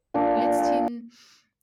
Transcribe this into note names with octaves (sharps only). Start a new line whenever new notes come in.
A#2 D4
A#2
A#2